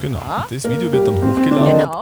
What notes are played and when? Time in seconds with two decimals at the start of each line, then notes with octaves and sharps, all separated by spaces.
0.64 A#3 A#4
0.93 G3 G4
1.22 C4
1.37 C4
1.51 D3 D4
1.61 D4
1.66 D#3 D#4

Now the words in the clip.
Genau. Und das Video wird dann hochgeladen Genau.